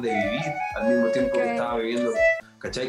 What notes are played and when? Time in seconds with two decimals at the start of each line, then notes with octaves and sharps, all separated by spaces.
0.07 F#5
0.15 E5
0.23 D5
0.38 G#5
0.42 F#5
0.52 F#5
0.60 G#5
0.80 C#5
1.94 D5
2.13 E5